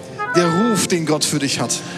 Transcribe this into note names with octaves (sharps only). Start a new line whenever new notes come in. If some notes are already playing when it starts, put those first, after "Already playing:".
G#4
B4
E5
A4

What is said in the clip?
der Ruf, den Gott für dich hat.